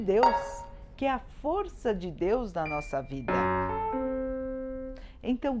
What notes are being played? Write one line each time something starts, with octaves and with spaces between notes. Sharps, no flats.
C#5 A#5
D7
F#2
A4
C4